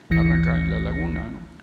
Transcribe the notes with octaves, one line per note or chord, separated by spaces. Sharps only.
G#1 D2 E3 A#6 C#7